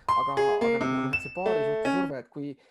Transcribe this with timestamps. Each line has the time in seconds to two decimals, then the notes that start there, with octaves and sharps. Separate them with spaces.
0.09 C6
0.37 G#4
0.61 A#3
0.81 C3
1.13 E7
1.46 A3
1.85 C#4